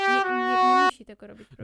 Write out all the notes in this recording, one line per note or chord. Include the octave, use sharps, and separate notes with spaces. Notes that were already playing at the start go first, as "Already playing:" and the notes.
Already playing: G4
F#4